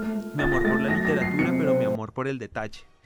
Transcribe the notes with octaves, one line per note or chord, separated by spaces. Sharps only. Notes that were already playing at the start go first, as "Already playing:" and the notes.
Already playing: A3 F6
A3
F4 A6
A#6
A3 A6
F#3 A#6
A#6
F#3
C7
C3 C#7
C4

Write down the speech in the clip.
mi amor por la literatura, pero mi amor por el detalle